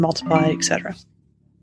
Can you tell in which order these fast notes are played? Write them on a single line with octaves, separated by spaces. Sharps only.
C4 F3 C#4 E4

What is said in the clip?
multiply, etc.?